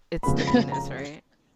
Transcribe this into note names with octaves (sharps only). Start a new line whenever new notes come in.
F2 C#3 G#3 B3 B5
B5
A#5